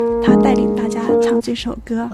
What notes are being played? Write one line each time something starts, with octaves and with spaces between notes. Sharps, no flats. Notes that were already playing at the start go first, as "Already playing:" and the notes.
Already playing: A#3
G#3
A#3